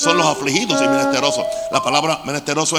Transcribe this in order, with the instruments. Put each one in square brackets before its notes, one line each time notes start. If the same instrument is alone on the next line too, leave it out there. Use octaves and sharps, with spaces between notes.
[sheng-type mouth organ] D4 [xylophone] B4
[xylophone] G4
G4
G#5
[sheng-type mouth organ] C#4 [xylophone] D#5
[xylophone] G4
G#5
D#5
E5
E5
C6
G5